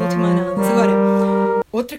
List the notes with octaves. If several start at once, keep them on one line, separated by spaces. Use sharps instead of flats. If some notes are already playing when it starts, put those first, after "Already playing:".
Already playing: F3 C#5
G3 A#4
A#4